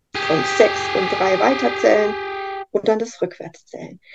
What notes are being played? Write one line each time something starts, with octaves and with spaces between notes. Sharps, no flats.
G4 G#4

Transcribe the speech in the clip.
von sechs um drei weiterzählen und dann das Rückwärtszählen.